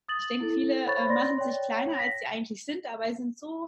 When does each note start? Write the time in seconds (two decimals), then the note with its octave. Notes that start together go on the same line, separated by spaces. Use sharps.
0.08 D#6 A6 F#7
0.40 E4 A4
0.87 C5 C#5 B5 C#6 A6
1.09 D5 C6 A#6
1.38 C#5 G5
1.95 A#6 B6